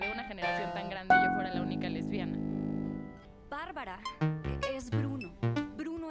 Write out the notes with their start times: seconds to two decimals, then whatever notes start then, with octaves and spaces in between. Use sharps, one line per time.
0.01 G#3 G5
0.42 F3 D5 G5
0.57 E3
1.10 F1 F#5
1.53 G#1
4.05 C6
4.21 D#3
4.44 C#2
4.63 C#5
4.92 A2
5.21 E7
5.43 A#2
5.56 D4